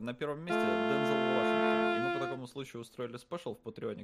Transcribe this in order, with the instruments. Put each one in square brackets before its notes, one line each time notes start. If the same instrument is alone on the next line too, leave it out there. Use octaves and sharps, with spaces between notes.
[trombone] A3 [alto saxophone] F4